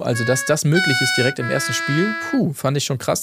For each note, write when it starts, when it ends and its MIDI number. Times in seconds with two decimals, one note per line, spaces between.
0.14 0.53 73
0.76 1.30 78
1.41 2.36 64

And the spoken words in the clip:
Also, dass das möglich ist direkt im ersten Spiel, puh, fand ich schon krass.